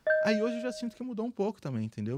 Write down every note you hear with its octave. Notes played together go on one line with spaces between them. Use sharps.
D#5 G6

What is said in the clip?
Aí hoje eu já sinto que mudou um pouco também, entendeu?